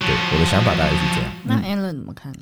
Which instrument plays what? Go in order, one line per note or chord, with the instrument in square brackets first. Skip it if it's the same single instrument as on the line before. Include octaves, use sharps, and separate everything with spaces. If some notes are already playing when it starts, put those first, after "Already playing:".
[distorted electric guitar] F3 F#3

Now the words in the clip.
对，我的想法大概是这样。那 Alan 怎么看？